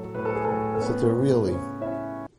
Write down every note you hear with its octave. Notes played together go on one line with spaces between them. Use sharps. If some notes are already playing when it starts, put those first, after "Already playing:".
Already playing: A2 F#3 A4
A2 B4
A4
G#4
A2 A4
A4
B3 C#4 B4
C#4
C#3 C#4 C#5
C#4 E4 E5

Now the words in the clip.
I said to her, really?